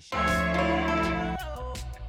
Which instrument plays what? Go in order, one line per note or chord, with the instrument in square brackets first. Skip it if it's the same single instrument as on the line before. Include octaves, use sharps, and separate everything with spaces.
[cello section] D2 F3 [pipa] C4 [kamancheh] C#5 E5
[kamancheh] E4 [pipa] F4 C#5
[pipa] A4